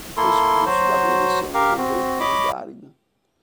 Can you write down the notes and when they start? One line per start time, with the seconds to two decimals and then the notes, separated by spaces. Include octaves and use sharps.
0.17 A#3 E4 A4 C6
0.66 F#3 F#4 C5
1.54 G4 A#4 F5
1.78 C4 F#4
2.20 C#5 D#5 B5 D6